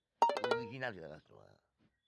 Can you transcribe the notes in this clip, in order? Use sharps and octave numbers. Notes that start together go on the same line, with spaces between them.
A#5
D5
C5
B4
A#4